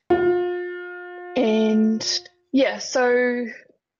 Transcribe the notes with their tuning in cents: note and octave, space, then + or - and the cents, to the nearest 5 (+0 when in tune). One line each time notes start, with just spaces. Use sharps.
F4 +30